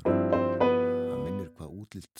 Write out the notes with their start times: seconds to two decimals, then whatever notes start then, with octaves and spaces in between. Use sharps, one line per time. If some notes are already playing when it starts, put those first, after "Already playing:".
0.05 G2 F3 C4 E4
0.33 C4 C5
0.60 B3 B4